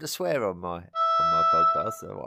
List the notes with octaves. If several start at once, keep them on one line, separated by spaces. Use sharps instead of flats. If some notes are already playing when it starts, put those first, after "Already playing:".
E5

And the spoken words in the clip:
to swear on my on my podcast. So